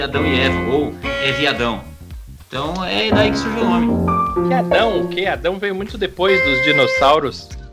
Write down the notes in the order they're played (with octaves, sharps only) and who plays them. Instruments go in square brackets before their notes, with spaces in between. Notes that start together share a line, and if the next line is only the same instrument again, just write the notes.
[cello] F2
C#4
[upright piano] C#2
A#3
F1
D6
F3
C#5
F3
[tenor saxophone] C5